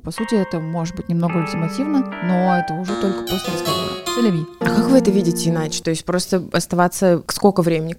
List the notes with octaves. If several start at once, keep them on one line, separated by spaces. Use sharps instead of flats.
C5 A#5 C#6
G3 G#4 A4
D4 E4 A#4
G5
A#2
D#5 F#5 G5
F3 B3
F#4 G#4 C#5 D#5 E5
F4 C6 D#6
F3 A#3 F4